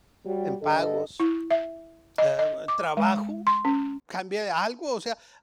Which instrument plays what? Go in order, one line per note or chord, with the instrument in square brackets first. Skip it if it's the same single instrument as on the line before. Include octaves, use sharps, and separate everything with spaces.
[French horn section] F#3 G3
G2 D3 A4 D#5
[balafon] E4
E5
D#5
D#5
D6
G#3
C6
C#4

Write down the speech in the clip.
En pagos, eh, trabajo, cambia algo, o sea,